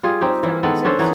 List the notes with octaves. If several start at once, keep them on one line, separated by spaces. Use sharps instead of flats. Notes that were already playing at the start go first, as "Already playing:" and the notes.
G3 F4 G#4
C4 D#4 G4
E3 E4
D#3 G#3 B3 A4
C#4 D4 A4 C5
E3 B3 D#4 C#5